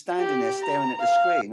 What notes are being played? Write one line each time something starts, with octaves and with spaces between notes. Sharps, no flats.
G4
A#5
F5